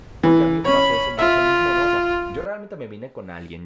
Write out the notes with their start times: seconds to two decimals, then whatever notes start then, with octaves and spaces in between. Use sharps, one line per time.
0.23 E3
0.65 C#4 C#5 B5
1.19 F4 E5